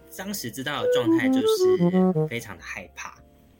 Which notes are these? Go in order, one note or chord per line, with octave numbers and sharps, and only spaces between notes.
B4
E4
C4
A4
F#4
F3
F#3
D#3